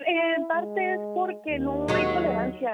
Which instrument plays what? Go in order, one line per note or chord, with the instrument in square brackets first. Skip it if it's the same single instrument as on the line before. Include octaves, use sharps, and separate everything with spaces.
[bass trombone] E4
G#3
D#2
[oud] F#3 G#3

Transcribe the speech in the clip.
en parte es porque no hay tolerancia.